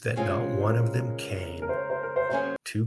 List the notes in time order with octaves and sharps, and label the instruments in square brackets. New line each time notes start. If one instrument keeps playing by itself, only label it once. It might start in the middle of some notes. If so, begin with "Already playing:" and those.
[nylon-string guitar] C#3 G#3 C4 F4 G#4
[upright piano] A#4
A#4
C5
C#5
C5
A#4
C5
[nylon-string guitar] C3 F#3 A#3 C#4 G#4 [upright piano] C5